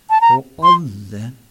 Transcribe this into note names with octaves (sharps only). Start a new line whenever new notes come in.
A5
A#5
C6